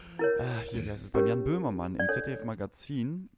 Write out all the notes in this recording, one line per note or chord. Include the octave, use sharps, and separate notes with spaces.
E4 A#4 C#5
C#4 E4 G4 A#4 C#5
D5
D4 A4 C#5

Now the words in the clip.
äh, hier, wie heißt es, beim Jan Böhmermann im ZDF-Magazin.